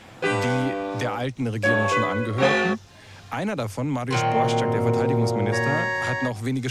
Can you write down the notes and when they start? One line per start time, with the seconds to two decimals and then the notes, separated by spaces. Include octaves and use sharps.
0.22 G2 G4 B4
1.63 G2 C#5
1.92 B4
2.38 G#3 C4 F#4
4.11 A#2 D#3 F#3 C4 A#4
5.52 C#5 A#5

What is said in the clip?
die der alten Regierung schon angehörten. Einer davon, Mariusz Błaszczak, der Verteidigungsminister, hat noch wenige